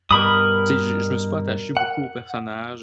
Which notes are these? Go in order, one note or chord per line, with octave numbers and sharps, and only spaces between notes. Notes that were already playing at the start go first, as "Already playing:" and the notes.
G2 B2 A#4 B5 D#6
F#5